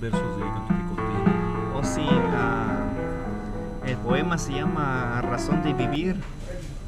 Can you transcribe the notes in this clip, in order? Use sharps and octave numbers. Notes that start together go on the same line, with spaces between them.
F3 B4
A2 A4
F3
A2
G4
F3 G#4
A2
F2
B4
F3
A#4
A4
G#4
C#3 G4
F2
E3
G#2
E3
G#2
F3 F#4
A2
F#4
F3
A2
F#2 F4
E4
F3 F4
F#4
D3 F4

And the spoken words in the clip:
versos que, contiene. Oh, sí. Ah, el poema se llama Razón de Vivir